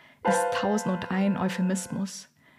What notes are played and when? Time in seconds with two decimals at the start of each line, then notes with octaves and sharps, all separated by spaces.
0.25 B4 C5 F5 A5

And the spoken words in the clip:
ist tausend und ein Euphemismus,